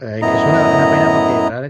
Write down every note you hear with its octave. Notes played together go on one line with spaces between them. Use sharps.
F#2 A2 B3 E4 D#5 A#5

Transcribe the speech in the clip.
eh, es una, una pena porque Rare,